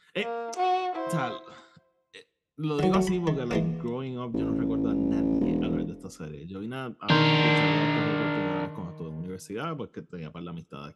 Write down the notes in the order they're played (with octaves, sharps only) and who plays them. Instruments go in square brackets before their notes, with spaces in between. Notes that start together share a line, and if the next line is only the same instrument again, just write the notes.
[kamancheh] A#3
F#4
E4 C5
[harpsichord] D3 F#3
F#3 A3
B5
D#3
E3 G#3 A#3
[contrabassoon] A1
E1
[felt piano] D#3 C6 G6 [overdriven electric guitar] D4 A#4